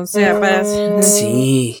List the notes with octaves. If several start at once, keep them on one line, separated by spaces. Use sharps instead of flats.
G#3